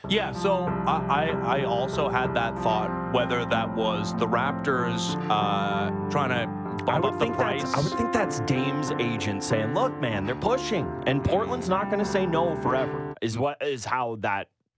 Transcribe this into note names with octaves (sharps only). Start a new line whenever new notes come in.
C2
F3
C2
C3
C2
C3
C2
C2
F3
C4
C4
A2
F3
A2
C4
F3
D3
G3
G2
D3
G3
G2
F4
F4
C4
F4
D3
C4
D3
D3
D3
D3
D2
F4
C3
C3
C3
G3
D2
C3
D3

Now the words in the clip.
Yeah, so I, I I also had that thought whether that was the Raptors uh, trying to bump I would up the think price. I would think that's Dame's agent saying, "Look, man, they're pushing, and Portland's not going to say no forever." Is what is how that